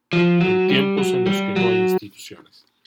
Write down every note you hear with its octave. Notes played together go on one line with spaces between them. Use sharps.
F3
F#3
G3
F#3
G3
F#3